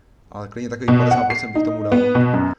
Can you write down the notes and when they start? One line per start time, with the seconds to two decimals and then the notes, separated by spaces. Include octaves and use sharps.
0.88 B2
1.11 F#5
1.30 C7
1.55 D#4
1.92 B3
2.15 B2
2.34 F#2